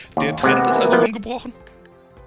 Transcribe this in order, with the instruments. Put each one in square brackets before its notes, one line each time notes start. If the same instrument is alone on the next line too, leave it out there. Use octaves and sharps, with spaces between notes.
[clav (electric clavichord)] D#2
[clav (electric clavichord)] C3 G#3 F#5 [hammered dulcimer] B3 G4
[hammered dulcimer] E3 A#3
[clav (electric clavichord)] F3 B3 F#5